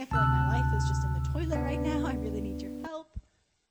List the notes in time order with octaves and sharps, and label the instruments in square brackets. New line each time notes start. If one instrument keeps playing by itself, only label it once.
[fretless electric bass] D2 C3 [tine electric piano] A5 E6 F#6
[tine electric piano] B3 D4